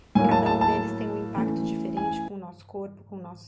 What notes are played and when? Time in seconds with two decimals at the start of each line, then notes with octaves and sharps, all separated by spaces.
0.15 A2 F#3 A#3 G#5
0.31 A5
0.46 A5
0.61 A5
1.36 E3 A3 C#4
1.97 G#5